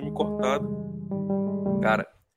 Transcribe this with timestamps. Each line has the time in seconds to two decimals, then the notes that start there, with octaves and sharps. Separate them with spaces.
0.02 D#2 D#3 G#3
0.20 G#3
0.39 G#3
0.57 F#2 C#3 E3 G3
1.11 G#2 D#3 G3
1.30 G3
1.47 G#3
1.65 D#2 C#3 E3 G3 A3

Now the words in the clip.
me cortado. Cara,